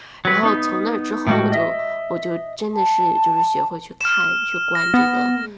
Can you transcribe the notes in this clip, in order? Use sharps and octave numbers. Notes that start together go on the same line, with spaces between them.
F#3 B4
B3 D#4
A2 D#3 G3 G#3 F#4
D#5 E5
A5
F6 E7
A#6
B3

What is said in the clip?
然后从那之后，我就我就真的是就是学会去看去观这个